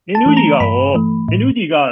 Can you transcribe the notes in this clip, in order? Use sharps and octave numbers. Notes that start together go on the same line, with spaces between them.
A5
E3 A3
A#5
G2 B5
E3 A3
A2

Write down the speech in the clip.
NUG ကရော NUG က